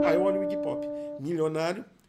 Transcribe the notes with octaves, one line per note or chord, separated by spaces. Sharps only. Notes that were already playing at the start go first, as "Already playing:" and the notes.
Already playing: D4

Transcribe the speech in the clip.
Aí eu olho o Iggy Pop, milionário,